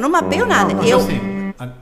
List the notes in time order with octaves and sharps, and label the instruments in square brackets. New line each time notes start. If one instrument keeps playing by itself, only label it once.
[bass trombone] F#2 [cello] G3
[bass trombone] G2
[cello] G3
G3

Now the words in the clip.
não mapeio nada. Não, não, eu, assim, a-